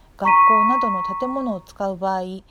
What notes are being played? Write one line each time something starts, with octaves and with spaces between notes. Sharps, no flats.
A#5 C#6 B6 D#7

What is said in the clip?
学校などの建物を使う場合